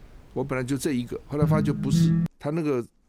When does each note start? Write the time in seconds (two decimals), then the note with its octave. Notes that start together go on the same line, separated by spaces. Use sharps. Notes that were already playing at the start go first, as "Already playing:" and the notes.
1.42 D#3
1.54 G#3
1.93 E3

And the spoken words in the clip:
我本来就这一个，后来发觉不是，他那个